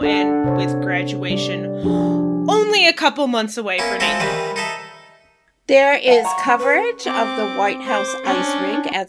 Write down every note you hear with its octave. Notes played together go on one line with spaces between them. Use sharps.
D4 A4 F#5
C3 C5 C#5
G3 D5
F3 D4 G4 G#4
A#3 B3 C#4 E4
G#3 C4 F4 F#4 A4 E5
D#3 E3 G3 B4 C5
D#4 A4 E5
F5 F#5 A5
A#5 C#6
C#4
B4
C4 D6
C5 D6
C#4 D4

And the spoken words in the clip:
and with graduation only a couple months away for Nathan. There is coverage of the White House ice rink at